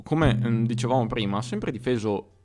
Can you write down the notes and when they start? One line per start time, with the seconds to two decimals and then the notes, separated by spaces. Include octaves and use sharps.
0.22 B2 G#3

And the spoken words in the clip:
come mm, dicevamo prima, ha sempre difeso